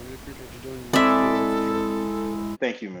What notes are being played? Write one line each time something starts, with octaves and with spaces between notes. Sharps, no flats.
G#3 C4 E4 A4 D5 E5